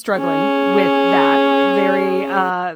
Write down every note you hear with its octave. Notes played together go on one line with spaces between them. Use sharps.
C#4 G#4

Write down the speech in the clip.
struggling with that. Very, uh,